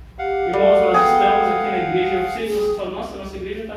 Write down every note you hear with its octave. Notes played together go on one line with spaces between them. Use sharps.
G4 F5 F#5
G3 A4
B3 G#4 G5 A#5
G#4